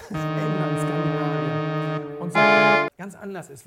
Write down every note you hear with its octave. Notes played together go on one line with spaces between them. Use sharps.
D3 D#3
D3 G#3 F4 D5 E5 G#5